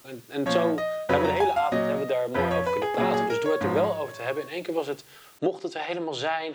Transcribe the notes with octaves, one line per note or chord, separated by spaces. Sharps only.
A#2 F3 C#5
D#5
F2 C#3 F#3 B4
A#5
G#5
F5
A#2 F#3 D#5
F2 F3 B4
C#5
B4
G#4
A#2 F#3 G#4
G#4
A#4
C#5
G#2 F3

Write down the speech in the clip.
En, en zo hebben we de hele avond hebben we daar mooi over kunnen praten. Dus door het er wel over te hebben, in één keer was het, mocht het er helemaal zijn.